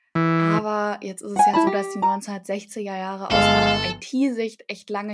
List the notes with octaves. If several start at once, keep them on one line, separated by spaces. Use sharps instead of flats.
E3
F#5 G#5
E4 A5 B5
G4
A#5
G1 G#3 A4 F5